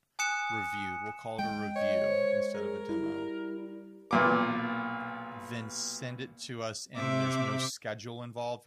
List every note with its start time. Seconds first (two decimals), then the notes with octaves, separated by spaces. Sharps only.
0.19 G#5 D#6 F#6 C#7 E7
1.39 G#3 G5
1.76 C#5 D#5
2.07 C5
2.55 G#4 A#4
2.89 G3 E4
4.11 B1 A#2 D6
6.94 C3 E5 D6